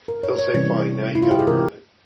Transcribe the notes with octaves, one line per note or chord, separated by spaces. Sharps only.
A#4
C#5
C#5
C3 E3 G3 C#4 C#5
E4
F4
G4
G#4
C3 E3 G#3 A#4